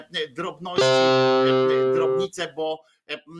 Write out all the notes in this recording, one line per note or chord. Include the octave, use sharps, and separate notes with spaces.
G4 C5